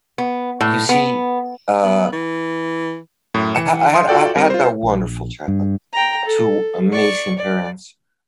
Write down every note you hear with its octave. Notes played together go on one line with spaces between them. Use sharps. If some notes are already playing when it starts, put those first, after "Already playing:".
B3
A2
B3
B3
E3
F#2 A2
E3 C#7 E7
E5 C6 D#6
F4 F#4 A4 D5 G5
G3 C4 A#4
F4 C5
A#1
G2
G5 A#5
A4
D5 C#6
D5